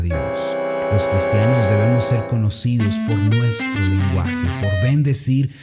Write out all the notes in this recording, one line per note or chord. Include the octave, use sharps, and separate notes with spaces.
C#3 E3 G3 C4 C#5
A3
D4
A#4
C4
D4
C3
B3
C3
D#5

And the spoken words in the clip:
Dios. Los cristianos debemos ser conocidos por nuestro lenguaje, por bendecir